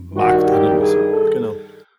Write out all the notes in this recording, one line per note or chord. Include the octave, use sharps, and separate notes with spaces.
G2 D#3 G3 F#4
G4
G#4
A4